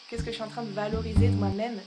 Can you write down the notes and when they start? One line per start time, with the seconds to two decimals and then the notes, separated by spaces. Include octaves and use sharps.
0.18 D3
0.93 E2
1.16 G2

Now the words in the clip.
Qu'est-ce que je suis en train de valoriser de moi-même?